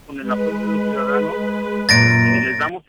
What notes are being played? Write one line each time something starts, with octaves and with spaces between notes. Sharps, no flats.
G#3 B4
F#2 A#2 A6 A#6 D7